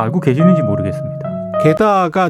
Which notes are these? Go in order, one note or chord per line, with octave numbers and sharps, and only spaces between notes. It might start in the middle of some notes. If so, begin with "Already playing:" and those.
Already playing: D#2 D#3 F#3 C#5
F#2 C#3 E3 D#5
G#2 F#3 E5
D#5